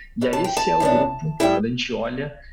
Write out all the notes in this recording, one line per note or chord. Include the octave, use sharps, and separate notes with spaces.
B2 F#3 B3
A5
G5
A5
F#2 E3 B3 D4
A2 G3 C#4 E4 G5